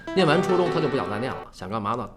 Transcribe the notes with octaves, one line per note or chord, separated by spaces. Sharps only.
E4
F#4
B2 G4
B2 A4
C4 F#4